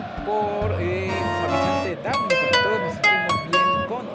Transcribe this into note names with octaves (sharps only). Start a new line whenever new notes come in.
D4
F#2
D#3 A3 F4 A#5
A#2 C#4 D4 E5
C#6
C5
B4
G#4
C#6
C#5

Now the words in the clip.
por eh, suavizante Downy, porque todos nos sentimos bien con